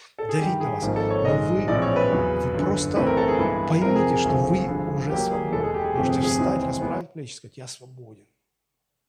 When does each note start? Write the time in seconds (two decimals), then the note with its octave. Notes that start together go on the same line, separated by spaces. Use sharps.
0.19 A4
0.29 G#4
0.39 G2 D#3 G3 G4
0.60 G#4
0.82 G#1 G#2 F3 A#3
0.96 A4
1.10 C#5
1.25 A#1 G#2 D#3 G#3 D#5
1.67 A#1 A2 E3 G#3 C4 D5
1.82 C#5
1.96 B4
2.10 E2 C#3 F#3
2.53 G1 F#2 D3
2.96 B1 A2 E3 A3 C4 B4
3.07 A#4
3.17 A4
3.28 G#4
3.38 G2 E3 G#3 B3
3.81 F2 C3 F3 A#4
3.95 G#4
4.10 G#4
4.24 E1 D2 C3 F3 A3
4.67 G2 D3 F3 G#3
5.10 C#2 C#3 F#3 A#3 G4
5.31 G#4
5.52 E2 B2 G#3 A4
5.63 G#4
5.74 G4
5.84 G#4
5.95 G1 F2 C3 F3 A3 G4
6.09 G#4
6.23 G#4
6.38 D#2 C#3 E3 G#3 C4 G#4
6.81 E3 G#3 B3